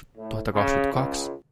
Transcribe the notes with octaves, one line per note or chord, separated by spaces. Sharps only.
A2
C#3
C#2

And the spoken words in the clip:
2022,